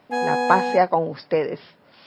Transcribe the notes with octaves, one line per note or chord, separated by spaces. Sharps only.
B3 G#5